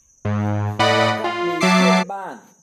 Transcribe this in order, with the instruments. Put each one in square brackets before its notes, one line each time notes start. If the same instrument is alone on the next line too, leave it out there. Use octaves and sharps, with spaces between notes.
[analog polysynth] G#2
A2 D5 D#5 F#5 B5
F4
F#3 E5 A5 D6 C7